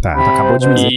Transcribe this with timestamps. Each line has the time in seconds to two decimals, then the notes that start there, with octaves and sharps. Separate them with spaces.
0.15 C3 B5
0.38 C5
0.59 B2 C5